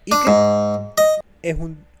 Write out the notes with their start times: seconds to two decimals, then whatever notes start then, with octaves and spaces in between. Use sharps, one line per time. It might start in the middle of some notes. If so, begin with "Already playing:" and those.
0.12 D4
0.27 G#2
0.98 D#5